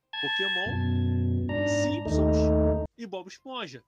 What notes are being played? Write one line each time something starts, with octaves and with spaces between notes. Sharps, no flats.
A5 G#6
F#2 B2
G#2 D4 A#5
D#2 A3 D#4